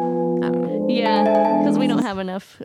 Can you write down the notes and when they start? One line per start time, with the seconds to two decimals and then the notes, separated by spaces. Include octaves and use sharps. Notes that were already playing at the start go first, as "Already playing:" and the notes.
Already playing: F3 B3 F4 B4 G#5
0.67 G#3 D4 A4 C5
1.06 A5
1.16 G#5
1.26 E5
1.35 G#5
1.45 E3 G#3 B3 D4 A5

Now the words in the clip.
I don't know. yeah, because we don't have enough.